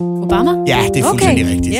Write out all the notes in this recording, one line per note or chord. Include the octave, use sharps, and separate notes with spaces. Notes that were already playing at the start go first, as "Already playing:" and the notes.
Already playing: F3
F4
G3
F2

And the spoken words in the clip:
Obama? Ja, det er Okay, fuldstændig rigtigt.